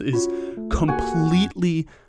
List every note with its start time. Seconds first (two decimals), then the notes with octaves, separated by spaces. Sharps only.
0.13 C#4 F4 F#4 C#5
0.57 A3
0.88 A#3 F#4 G4 A4 F#5 G#5
1.34 F2